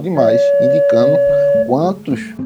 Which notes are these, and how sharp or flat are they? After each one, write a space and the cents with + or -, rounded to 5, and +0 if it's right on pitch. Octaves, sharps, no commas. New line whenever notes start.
C#5 +35